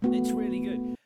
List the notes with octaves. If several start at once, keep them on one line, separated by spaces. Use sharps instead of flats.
A3 B3 F#4